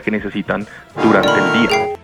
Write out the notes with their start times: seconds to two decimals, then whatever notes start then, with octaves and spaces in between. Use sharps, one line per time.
0.96 A#2 D3 D#3 G3 G#4 F5
1.23 A3 A#4 D5 B5 F6
1.70 F#2 A2 C#3 G#4 G5 C7